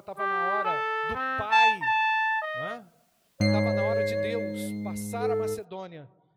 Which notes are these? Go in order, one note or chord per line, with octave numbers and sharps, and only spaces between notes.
G4
A4
C4
A5
A5
D#5
G#2 C#5 C7
A4